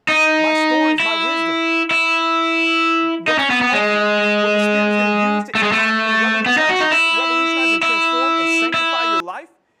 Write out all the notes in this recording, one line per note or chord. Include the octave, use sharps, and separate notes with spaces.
D#4
E4
E4
D#4
C#4
B3
B3
G#3
A3
G#3
A3
B3
D#4
F#4
D#4
E4
E4
E4